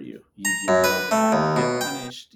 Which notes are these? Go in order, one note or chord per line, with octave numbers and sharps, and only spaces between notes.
A#5
F#2
B4
A3
D#2
B2
G5